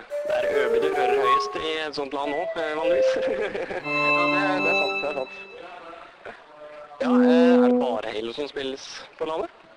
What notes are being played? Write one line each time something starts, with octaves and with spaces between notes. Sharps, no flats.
D5
D#5
D5
A4
A#4
G4
F#5
G#4
C#6
E5
E5
C5
D3 C6 E6
G3 E6
B3